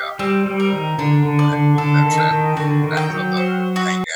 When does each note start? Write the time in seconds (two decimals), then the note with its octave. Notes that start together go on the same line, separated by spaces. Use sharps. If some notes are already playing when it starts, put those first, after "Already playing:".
Already playing: G4
0.19 G3 C4
0.46 G3
0.60 A#4
0.73 D#3
0.98 D3 D4
1.25 D3
1.39 D5
1.52 D3
1.78 D3 A4
2.04 D#3
2.18 G5
2.31 D#3
2.57 D3 F#4
2.84 D#3
2.97 G5
3.10 F#3
3.37 C5
3.76 F#4